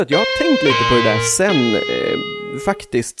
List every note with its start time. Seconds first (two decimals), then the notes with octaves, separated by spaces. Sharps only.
0.13 C5
0.66 A#4 C6
1.50 G#4